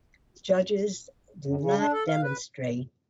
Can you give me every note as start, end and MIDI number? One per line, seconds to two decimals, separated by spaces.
1.47 1.55 42
1.61 1.75 49
1.78 1.92 62
1.92 2.04 69
2.07 2.21 77
2.23 2.37 71